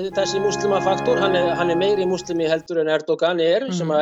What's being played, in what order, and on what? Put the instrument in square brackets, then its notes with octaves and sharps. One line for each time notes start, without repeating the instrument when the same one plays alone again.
[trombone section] C#2 [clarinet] F4 [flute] G#5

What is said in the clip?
þessi muslimafaktor, hann hann er meiri muslimi heldur en Erdogan er mm -hmm.